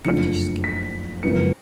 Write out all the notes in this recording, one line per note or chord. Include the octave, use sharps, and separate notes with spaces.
F#1 F2 F3 A3 D4 C#7
B6
G#1 F#2 C#3 F3 B3 C#7